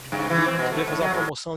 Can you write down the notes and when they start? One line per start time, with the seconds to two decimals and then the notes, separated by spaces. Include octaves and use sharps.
0.12 G2
0.30 E3
0.46 C4
0.58 B2
0.72 A3
0.87 A2
1.01 F#3
1.14 A2